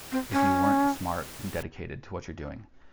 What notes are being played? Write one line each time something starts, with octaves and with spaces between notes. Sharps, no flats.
C4
C#4